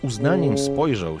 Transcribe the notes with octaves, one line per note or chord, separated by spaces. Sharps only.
C#3